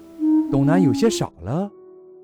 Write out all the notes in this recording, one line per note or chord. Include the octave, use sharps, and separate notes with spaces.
D#4
C#4
F4